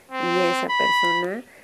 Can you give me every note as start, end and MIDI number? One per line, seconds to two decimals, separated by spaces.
0.11 0.64 60
0.70 1.21 83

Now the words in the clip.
y esa persona